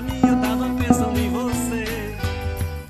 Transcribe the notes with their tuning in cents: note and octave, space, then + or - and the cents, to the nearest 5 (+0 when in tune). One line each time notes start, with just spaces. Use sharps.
B3 +30
B3 -15